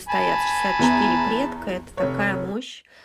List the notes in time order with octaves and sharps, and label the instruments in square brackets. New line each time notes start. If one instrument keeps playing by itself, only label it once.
[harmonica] G#5 A5 B5
[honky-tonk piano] E2 B3 A#5
F1 C#5